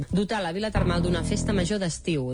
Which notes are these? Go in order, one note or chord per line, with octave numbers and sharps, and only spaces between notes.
E1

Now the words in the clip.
Dotar la vila termal d'una festa major d'estiu.